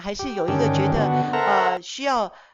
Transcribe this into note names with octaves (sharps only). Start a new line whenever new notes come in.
G4
G2 D3 D#3 C#4 G4
D3 B3 F#4
A4 A#4 C5 E5 F#5 A#5